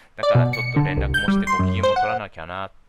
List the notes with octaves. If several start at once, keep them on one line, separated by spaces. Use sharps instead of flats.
D5
B2
C#7
D3
C2
G6
G3
C6
F#2
C5
F#5